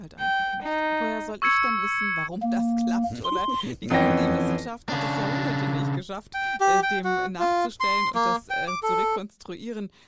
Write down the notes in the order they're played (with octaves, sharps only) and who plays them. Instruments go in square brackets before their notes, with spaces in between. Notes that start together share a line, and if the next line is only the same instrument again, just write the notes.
[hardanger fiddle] G5
D#4
[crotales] C#6 E6 G#6 C#7
[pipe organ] A#3
C6
[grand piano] F2 E3 B3 C#4 G5 A#6
[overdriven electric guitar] C#3 D4
[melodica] G5
G4
G5
F#4
F4
C6
A#3
G5
D6
A4